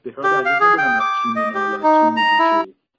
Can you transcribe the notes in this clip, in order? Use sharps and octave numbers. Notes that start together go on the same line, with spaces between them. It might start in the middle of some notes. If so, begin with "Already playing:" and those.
G4
F5
G#4
G5
D6
D#5
G4
D#4
A#5
E4